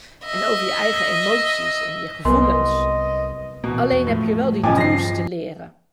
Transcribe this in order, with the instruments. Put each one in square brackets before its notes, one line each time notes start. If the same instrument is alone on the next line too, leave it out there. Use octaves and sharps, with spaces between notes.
[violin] D#5 E5
[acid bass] C2 [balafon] F#3 B3 A#4 [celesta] B4 C6 [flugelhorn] D#5
[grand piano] B2 [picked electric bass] E3 A#3
[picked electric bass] E2
[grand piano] A2 [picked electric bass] F3
[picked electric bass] G2 F#3 B3 [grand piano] C#3 F3 D6 [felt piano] D#5 G#5
[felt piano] F3 [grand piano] A#6 C7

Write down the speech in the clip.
En over je eigen emoties en je gevoelens. Alleen heb je wel die tools te leren.